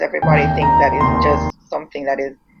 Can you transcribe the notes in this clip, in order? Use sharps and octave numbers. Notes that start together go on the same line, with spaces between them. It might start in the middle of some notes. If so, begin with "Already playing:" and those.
F1 D#2 D#3 G5
A#5
F1 D#2 D#3 C6